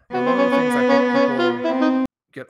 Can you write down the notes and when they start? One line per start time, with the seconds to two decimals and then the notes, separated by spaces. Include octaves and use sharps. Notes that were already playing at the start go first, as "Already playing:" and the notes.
0.14 B3 F#4
0.26 C4
0.38 C#4
0.52 C#4
0.89 C#4
1.15 C#4
1.39 F4
1.65 C4 E4
1.82 D#4